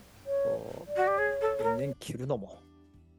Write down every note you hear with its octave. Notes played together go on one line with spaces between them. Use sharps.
C#5
D5
F#4
G4
G#4 C#5
A4
A4
A#4